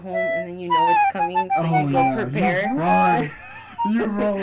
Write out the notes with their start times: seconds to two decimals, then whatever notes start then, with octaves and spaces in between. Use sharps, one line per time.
0.13 E5
0.70 B5
0.79 A#5
0.87 A5
0.96 G#5
1.04 G5
1.19 G#5
1.35 A5
1.50 G5
1.72 F#5
1.95 G5
2.42 F#5
2.64 G5
2.87 G#5
3.79 A#5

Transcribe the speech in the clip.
home, and then you know it's coming, so oh you go yeah, prepare. You run. you run